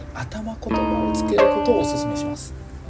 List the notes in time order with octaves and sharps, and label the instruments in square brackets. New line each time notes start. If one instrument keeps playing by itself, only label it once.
[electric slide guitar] A2 D#4
[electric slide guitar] D4 [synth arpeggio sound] C5 C#5 D#5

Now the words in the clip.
頭言葉をつけることをおすめします。